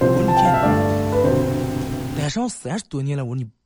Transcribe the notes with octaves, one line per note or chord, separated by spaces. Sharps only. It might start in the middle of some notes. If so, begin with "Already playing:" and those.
C2 C3 F3 C5
A5
G5
F5
E5
G2 D3 A3 D5
B4
E1 D2 C3 C5